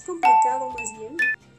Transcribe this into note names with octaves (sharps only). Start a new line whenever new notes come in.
F#5 A5
E7
A6 D#7